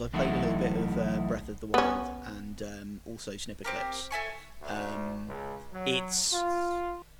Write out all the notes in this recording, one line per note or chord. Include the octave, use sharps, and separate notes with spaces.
E3 F#3 A3 D#4 E4 F#4
B3 C#4
C4 G4 A#4
A4 E5 G#5 C#6
D2
C#2
F#3
F4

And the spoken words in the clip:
I've played a little bit of uh, Breath of the Wild and um, also Snipper Clips. Um, it's